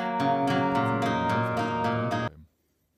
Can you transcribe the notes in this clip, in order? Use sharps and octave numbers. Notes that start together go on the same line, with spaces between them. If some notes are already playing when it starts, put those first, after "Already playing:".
Already playing: F#3 A#3
C#3
F#3 A#3
A#2
A#3 D#4
A#2
A#3 D#4
A#2
A#3 D#4 G#4